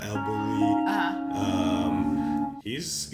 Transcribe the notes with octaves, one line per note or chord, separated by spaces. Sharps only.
C#4 A#5
D#4 F5
A#3 D4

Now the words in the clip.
El Bulli. Uh-huh. Um, he's,